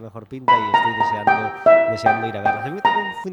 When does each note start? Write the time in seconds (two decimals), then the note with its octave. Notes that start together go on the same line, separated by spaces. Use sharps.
0.48 B5
0.74 A#5
1.00 A#5
1.27 G5
1.66 E5
2.06 G5
2.46 G5
2.85 A#5